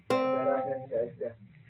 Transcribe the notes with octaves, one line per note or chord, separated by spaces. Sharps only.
C4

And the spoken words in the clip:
وثلاثة عدة